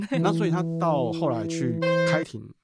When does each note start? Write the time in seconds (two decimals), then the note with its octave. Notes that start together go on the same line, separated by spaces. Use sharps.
0.13 E3
1.81 C5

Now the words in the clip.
那所以他到后来去开庭。